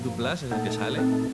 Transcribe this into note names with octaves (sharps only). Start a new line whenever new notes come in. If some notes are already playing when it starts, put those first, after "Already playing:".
Already playing: G2 F3 A#3
A#2 A3 A#3 D#4 A4
C4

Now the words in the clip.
Duplass es el que sale